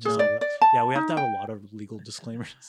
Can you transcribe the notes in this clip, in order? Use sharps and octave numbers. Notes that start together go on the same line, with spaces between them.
G#4
D5
D5
A5
D#4
G5